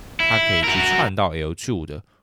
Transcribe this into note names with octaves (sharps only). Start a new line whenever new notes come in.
E4
F#4 A#4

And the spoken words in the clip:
它可以去串到 L two 的，